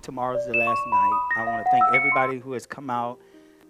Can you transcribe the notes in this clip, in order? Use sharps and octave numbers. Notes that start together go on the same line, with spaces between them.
D5
E7
C#6
B5
D#6
A#6
F5
F#5
E6
C#7
C6